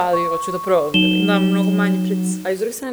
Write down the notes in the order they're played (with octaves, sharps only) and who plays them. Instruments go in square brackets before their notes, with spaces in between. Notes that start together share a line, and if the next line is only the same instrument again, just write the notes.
[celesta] C#6
[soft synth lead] F#3 [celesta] D#4 E7 G7